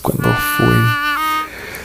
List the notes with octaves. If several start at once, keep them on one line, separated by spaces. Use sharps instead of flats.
D4
D#4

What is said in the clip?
cuando fue.